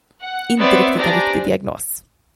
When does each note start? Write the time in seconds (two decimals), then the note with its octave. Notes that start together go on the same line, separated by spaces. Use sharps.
0.21 F#5
0.59 B3 C4 C#5 D5 E5
0.97 D4 G4 C5 D5 G#5 A#5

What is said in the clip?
inte riktigt en riktig diagnos.